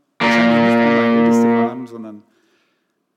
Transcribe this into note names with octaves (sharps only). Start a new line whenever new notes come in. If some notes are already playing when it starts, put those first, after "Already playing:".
A#2 A#3